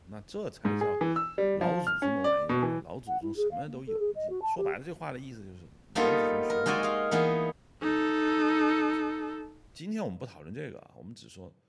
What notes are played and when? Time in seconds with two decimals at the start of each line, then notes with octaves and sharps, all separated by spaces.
0.65 G#2
0.81 G#4
1.01 E3
1.16 E6
1.38 G3
1.61 F3
1.87 F6
2.02 C#4
2.24 D5
2.49 B2
2.63 E3
3.07 F#5
3.22 E4
3.36 G#4
3.51 F5
3.66 A#3
3.87 A4
3.99 G#4
4.15 D#5
4.29 F#4
4.42 A5
4.57 G4
5.95 G3 A#3 B3 D#4 F4 A4
6.50 A#4
6.66 G#3 D#4 F#4 D5 G#5 C6
6.83 G#4 F5
7.11 E3 A#3 B3 D#4 G#4
7.82 D#4 A4